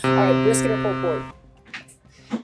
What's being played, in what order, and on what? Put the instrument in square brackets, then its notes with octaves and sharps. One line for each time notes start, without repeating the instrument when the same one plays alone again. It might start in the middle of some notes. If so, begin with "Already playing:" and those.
[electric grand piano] C3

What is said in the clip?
All right, brisket or pulled pork?